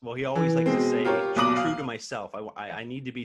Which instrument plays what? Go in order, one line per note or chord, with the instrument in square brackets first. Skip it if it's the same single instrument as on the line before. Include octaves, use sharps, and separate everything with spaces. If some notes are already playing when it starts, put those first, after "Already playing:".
[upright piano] E3
B2 G#3 C4
F4 G4 A#4 C#5
B1 A#2 D6 D#6 F#7
F5